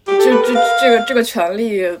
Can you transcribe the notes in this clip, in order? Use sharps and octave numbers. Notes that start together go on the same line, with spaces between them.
G4
A4
B4
A#4
F5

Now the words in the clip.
这这这个这个权利